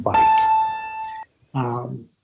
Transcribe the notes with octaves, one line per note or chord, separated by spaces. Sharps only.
A5